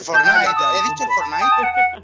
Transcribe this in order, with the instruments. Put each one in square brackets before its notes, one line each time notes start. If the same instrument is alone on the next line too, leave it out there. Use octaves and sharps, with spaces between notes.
[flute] A5 [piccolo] G6
[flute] G5 [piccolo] G6
[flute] F#5 [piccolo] F#6
[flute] A5 [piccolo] E6
[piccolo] D#6
[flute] A5
B5
A5
A5
[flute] G5 [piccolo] D#6
[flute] A5
F#5
F#5